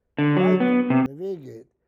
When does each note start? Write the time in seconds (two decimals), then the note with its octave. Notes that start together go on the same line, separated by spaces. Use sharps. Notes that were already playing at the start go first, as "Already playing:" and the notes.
0.18 D3
0.37 F#3
0.60 B3
0.90 C3